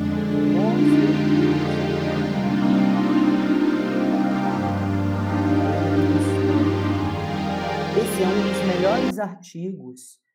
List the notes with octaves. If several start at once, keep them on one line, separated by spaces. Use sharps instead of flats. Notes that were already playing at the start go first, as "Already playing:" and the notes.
Already playing: F2 D3 G#3 D4
D4
D4 F4
D#4 G4
C3 G3 A#3 D4 F4
C4 D#4
C4 D#4
C4 D#4
D4 F4
D#4 G4
G2 F3 A#3 D4 F4
D#4 G4
D#4 G4
F2 D#3 G3 F4 G#4
G4 A#4
A#4 D5
G#4 C5